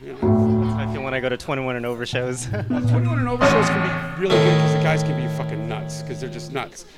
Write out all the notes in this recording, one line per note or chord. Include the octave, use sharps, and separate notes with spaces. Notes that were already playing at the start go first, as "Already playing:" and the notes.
D2 A2
B2
G#2
B3
A#2
D#6
G#1 E2 A2 C#4 D#5 C6
A2 D#3 A3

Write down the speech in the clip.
You know. That's how I feel when I go to 21 and over shows. Well, 21 and over shows can be really good because the guys can be fucking nuts because they're just nuts.